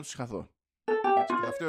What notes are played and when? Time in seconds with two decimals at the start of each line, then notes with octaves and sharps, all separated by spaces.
0.88 A4
1.04 G4
1.17 E5
1.30 F4
1.43 C#5